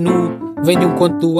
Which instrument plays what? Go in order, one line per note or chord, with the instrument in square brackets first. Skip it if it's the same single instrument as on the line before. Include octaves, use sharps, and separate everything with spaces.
[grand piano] A#2 A3 C4 [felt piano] E4
[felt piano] E4
D4
[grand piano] D3 A3 E4 G4 [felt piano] C4
[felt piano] C4
D4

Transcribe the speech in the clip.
nu vem de um conto do